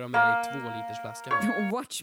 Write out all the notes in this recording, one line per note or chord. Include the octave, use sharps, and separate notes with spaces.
A#3
C#5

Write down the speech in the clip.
du ha med dig i två liters flaska för? Watch